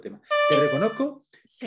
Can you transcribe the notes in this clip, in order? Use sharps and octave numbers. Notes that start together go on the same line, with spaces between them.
D5